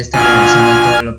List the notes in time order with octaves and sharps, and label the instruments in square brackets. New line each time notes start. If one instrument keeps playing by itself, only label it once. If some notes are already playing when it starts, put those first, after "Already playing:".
[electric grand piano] A#1 B2 [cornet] F4 [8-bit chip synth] G#5 F6